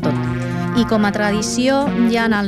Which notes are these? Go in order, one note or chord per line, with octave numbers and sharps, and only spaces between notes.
B2 F3
D#3
F3
A#3
F#3 A#3
G#3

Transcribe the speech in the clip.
tot. I com a tradició, ja en el